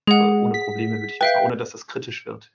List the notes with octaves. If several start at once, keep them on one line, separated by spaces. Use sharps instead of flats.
G#3 G#4 F#5
B6
B4 E5 F5 G5